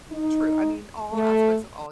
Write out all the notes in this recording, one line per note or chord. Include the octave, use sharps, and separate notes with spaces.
D#4
A3